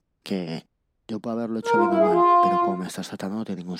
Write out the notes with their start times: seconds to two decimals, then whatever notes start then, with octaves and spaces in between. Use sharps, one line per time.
1.65 A#4
1.77 F4
1.88 E4
1.99 G#4
2.11 F4